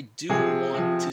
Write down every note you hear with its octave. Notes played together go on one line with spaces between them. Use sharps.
C3 F3 G#4
C3 F3